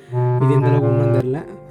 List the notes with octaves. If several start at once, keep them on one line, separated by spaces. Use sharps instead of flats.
B2
C3
B2
A#2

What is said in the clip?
இது எந்தளவுக்கு உண்மைன்னு தெரில